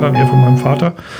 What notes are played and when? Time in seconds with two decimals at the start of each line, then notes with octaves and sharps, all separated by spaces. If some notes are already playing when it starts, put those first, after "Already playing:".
Already playing: B2 F#3
0.15 G#5